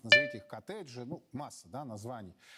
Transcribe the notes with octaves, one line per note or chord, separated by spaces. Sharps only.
D5